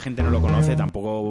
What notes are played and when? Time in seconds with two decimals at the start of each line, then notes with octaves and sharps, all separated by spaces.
0.19 E2
0.48 D#3